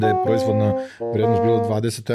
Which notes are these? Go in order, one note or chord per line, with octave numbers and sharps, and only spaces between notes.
F#4
C4
A#2
A#3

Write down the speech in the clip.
da je proizvodna vrednost bila 20